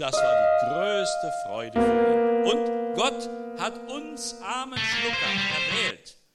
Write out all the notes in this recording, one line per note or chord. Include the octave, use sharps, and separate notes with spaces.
D#5 F5
A#3 B3
A3
A#3
C5
G3
G3
C5
F#3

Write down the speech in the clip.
das war die größte Freude für ihn. Und Gott hat uns armen Schlucker erwählt